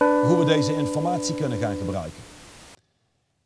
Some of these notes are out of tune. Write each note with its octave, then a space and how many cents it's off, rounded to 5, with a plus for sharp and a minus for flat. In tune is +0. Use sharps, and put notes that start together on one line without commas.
D4 +0 B4 +15